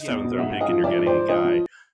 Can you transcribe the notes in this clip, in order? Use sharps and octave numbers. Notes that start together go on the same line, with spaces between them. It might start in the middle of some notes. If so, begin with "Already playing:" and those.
Already playing: D#5
E2
B2
G#2 E5 F#5
G#2 F#5
D#5 F5
F3
F3 D5 E5
G#2
C5 D5
G#2
F3 C#5 D#5
F3